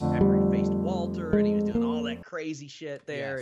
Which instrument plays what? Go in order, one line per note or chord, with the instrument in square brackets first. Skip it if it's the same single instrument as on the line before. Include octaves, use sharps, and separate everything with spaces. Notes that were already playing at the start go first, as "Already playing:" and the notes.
Already playing: [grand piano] F2 D3 F3 A3
[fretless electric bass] G3
G#3
A#3